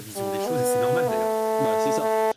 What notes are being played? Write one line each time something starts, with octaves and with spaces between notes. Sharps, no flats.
G3
B3
A3
A3